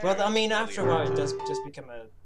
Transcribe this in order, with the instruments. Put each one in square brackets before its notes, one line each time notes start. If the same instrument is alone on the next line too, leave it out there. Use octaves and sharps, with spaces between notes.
[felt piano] F1 A#1 D#2 [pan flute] G4
[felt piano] A5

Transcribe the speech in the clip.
Well, I mean, really after a while, hard it does just become a,